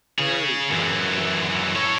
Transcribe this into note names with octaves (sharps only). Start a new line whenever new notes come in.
C#3 G#4
F#2 E3
A4 C#5